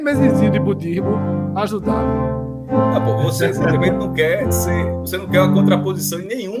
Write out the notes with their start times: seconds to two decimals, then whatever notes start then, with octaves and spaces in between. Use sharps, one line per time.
0.11 G2 D3 A3 C4
0.97 G2 D3 F3 C4
1.84 D2 C3 A3 C4
2.69 A2 A3 C4
3.55 C2 C3 F3 A3 C4
4.40 F2 F3 A3 C4
5.26 G2 D3 G3